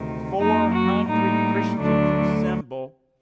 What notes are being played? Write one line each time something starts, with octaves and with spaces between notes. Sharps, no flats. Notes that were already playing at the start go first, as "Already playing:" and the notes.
Already playing: D2 C3 D#3
F#2 F#3 A#3 D#4
F#4
A2 G3 A#3 D#4
D2 D3 F#3 A3 D4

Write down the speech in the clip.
400 Christians assemble